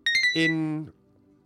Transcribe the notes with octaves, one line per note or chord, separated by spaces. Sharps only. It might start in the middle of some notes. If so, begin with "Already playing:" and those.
A#6
C7
B6